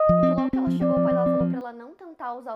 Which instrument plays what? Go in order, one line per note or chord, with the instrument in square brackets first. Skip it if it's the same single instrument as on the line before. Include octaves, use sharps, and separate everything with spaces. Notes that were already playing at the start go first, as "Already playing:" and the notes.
Already playing: [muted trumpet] D#5
[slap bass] F3
C4
C4
C4
F3
[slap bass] C4 [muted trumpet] D5
[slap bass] F3
F3
C4
F3